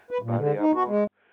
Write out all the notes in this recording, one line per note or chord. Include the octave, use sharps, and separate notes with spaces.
B4
A#2
D3
D#4
F#4
G#3